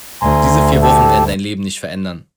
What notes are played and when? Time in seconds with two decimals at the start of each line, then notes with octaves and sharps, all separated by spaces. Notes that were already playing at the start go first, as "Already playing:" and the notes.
0.22 D2 G#5 A#5 C6
0.83 G4 A4 A5